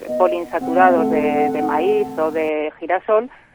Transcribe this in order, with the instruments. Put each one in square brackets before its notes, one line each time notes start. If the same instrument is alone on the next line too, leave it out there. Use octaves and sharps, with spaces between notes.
[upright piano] B3 [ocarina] D#5
[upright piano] C4 [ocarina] F#5
[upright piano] B3 [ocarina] E5
[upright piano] A3 [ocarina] F#5